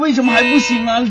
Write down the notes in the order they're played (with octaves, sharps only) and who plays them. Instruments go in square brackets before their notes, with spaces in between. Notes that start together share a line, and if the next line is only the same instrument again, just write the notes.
[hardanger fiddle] D#4 B4 [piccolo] E7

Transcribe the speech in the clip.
为什么还不醒啊？